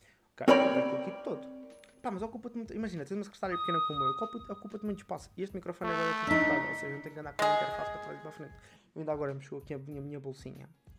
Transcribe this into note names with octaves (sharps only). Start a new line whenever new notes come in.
C4 A#4 C#5 D5 G5 B5
D#6
A3
D4 D#4 B6
G#3 G#4